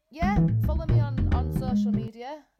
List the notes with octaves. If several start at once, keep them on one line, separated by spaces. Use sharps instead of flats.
G#3
E3
A2
C#2
C3
A#2
A#2
F1
D#2
C2
G#3
C3